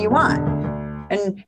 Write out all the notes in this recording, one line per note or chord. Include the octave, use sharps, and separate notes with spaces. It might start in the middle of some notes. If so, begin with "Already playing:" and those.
Already playing: F#2
E1
D3
D2
D2